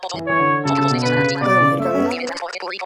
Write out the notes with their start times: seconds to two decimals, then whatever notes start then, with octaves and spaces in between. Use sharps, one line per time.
0.14 E3
0.27 E3 C#5
0.39 D3
0.64 C#3 A4
0.78 C#3
0.90 B2
1.03 D3 B4
1.16 C#3
1.41 B2 D5
1.60 C#3
1.79 A3 E5
1.94 C#4
1.98 B3